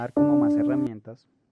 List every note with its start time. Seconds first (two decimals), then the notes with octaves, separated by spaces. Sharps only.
0.17 D4